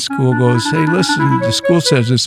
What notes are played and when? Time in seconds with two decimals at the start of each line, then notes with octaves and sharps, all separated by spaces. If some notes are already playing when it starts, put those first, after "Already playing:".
0.10 C#4
0.31 D4
0.46 D4
0.53 E4
0.65 D4
0.75 E4
0.87 D4
0.98 C#4
1.09 D4
1.20 E4
1.31 E4
1.41 C#5
1.64 C#5
1.86 B4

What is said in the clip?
school goes, "Hey, listen, the school says this